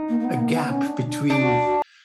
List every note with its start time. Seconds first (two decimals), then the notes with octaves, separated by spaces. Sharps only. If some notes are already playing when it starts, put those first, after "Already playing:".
Already playing: D#4
0.09 A#3
0.19 A#3
0.24 B3
0.39 A#3
0.53 B3
0.70 C#4
0.85 D4
1.07 D4
1.30 C#4 D4
1.41 F#4
1.65 F#4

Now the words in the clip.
a gap between